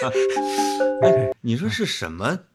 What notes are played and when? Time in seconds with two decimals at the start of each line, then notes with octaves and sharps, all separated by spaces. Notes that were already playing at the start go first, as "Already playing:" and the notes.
Already playing: C5
0.14 G4
0.36 D4
0.58 D4
0.80 C5
1.02 G4 E5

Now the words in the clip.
哎，你说是什么